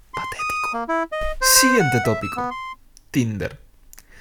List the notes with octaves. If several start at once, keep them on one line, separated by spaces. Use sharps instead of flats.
C6
D#6
A#3
E4
D#5
C5
C5
F#5
E5
E6
B3
C6